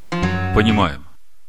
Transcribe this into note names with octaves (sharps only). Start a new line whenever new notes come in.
F3
F#2 F#3
C#3